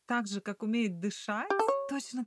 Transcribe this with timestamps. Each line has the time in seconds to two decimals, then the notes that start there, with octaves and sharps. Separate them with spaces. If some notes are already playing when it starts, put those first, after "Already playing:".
1.50 G4
1.59 A4
1.68 C#5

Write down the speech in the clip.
так же, как умеет дышать, точно